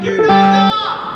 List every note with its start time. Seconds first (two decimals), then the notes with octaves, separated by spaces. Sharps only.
0.19 A4
0.28 G3 G4